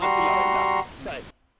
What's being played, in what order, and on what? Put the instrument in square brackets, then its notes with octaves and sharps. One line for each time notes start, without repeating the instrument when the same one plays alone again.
[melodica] G3 F#4 A#5 C6